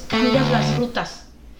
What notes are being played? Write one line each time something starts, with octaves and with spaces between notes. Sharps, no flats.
A3
D2